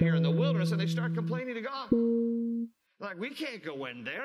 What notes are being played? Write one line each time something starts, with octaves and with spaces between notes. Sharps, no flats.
E3
A#3